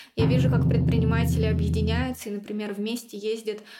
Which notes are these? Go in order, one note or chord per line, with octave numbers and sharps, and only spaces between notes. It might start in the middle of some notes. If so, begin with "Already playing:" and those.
E2 C3 D#3 F3